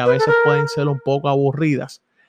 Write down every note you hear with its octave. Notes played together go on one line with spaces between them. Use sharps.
B4
A4
A#4